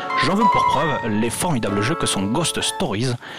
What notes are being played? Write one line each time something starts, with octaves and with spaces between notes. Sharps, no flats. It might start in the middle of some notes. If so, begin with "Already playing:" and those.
Already playing: C#4 F#4 A4
C6
B5
C6
B5
A#5
C#4 E4 A4
A5